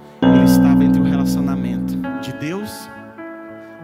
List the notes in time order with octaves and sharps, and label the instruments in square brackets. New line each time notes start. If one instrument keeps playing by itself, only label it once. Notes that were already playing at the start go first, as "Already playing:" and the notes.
[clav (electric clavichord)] B1 [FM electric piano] C4